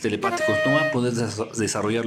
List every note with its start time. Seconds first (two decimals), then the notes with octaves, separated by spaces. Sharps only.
0.22 G4
0.31 F4
0.39 D#5